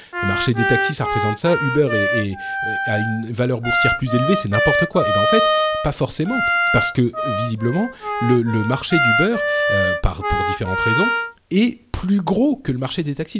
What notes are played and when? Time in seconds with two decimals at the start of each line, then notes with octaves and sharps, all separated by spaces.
0.14 F4
0.57 G4
1.01 G#4
1.45 A#4
1.89 D5
2.33 G5
3.64 F5
4.09 D#5
4.53 D5
4.96 D#5
6.27 F5
7.16 D#5
7.59 C5
8.03 G#4
8.47 A#4
8.91 F5
9.35 D5
10.23 G#4
10.67 A#4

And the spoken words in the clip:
le marché des taxis, ça représente ça, Uber est, est- est- a une valeur boursière plus élevée, c'est n'importe quoi. Et ben en fait, pas forcément, parce que visiblement, le, le marché d'Uber, euh, par, pour différentes raisons, est plus gros que le marché des taxis.